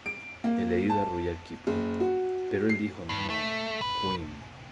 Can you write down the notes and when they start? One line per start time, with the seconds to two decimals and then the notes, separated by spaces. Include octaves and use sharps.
0.06 D7
0.44 A#3
0.90 A5
1.67 F#1
2.00 F#4
2.69 C7
3.09 G2
3.30 A3
3.81 B4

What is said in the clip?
he leído a Rudyard Kipling, pero él dijo, no, Queen